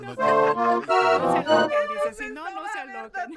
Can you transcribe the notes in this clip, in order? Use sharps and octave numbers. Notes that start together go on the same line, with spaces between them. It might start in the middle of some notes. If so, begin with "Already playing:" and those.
D3 A3 C5
A#3 F4
F#4 A#4 E5 E6 F6
B2 E3 F3 C4
D2 A#2 D#4 F#6
D5